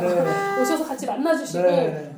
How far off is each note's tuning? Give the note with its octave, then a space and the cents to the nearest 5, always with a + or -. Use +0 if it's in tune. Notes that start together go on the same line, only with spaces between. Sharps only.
G4 +25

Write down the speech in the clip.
네. 오셔서 같이 만나주시고 네.